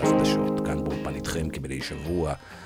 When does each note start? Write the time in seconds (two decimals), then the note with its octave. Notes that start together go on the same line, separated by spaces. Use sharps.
0.03 D#3 G#3 C4